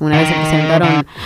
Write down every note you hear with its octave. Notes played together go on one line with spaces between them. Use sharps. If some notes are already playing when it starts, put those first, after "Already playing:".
D3
D#3
D3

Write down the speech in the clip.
Una vez se presentaron